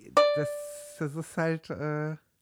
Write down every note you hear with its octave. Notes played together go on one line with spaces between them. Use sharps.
D5